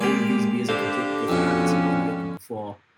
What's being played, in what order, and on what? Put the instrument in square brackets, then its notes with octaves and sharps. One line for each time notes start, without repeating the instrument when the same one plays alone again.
[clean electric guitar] G#3 A#3 G4 [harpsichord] D5
[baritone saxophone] D3 [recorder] G4 [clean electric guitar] A4 C5 F5
[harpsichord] F2 B2 [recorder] C#4